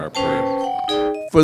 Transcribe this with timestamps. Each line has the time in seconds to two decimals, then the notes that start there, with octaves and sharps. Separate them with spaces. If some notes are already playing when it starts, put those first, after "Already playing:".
0.15 C#4 B4 C5 G5 A5
0.61 F#5 G5
0.88 D#4 G#4 D5 G5
1.15 D#5